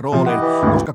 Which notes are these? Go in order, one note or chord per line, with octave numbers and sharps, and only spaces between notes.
C3 F3
E4 G4 D#5 F#5
E3
G#1 D2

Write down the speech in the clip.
rooliin, koska